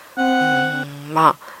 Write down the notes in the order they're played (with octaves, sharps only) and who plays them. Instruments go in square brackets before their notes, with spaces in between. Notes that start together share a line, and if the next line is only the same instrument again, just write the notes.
[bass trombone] C4 [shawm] F#5